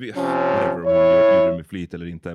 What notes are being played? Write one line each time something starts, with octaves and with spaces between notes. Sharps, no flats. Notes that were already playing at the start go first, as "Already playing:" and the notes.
C3 F3 C#4
E4 C#5